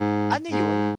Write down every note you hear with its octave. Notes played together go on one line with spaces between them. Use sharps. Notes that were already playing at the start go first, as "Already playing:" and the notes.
Already playing: G#2
G#2